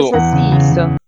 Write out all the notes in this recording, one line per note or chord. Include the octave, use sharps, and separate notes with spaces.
E2 F#5
C#3
C#3
C#3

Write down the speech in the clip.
acontecesse isso.